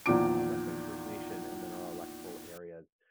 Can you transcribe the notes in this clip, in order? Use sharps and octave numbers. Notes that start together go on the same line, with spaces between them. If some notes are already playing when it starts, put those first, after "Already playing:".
E2 A#2 D#3 F3 D6 D7